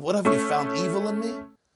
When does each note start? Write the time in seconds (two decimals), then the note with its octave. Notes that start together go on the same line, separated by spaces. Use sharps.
0.25 A3 C#4 C#6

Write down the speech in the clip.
What have you found evil in me?